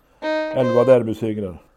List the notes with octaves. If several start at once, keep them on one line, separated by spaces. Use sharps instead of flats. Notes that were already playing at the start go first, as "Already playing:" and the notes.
D#4
C5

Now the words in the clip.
11 derbysegrar.